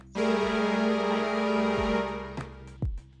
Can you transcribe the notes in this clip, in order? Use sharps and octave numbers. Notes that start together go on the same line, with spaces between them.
G3 A3 G#4 A#4